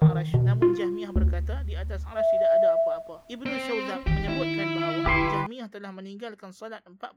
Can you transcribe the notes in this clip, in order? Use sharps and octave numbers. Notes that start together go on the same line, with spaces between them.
D#3
B2
F4
D2
E5
C4
D#3 G4
E4
D3 G4 B4 C6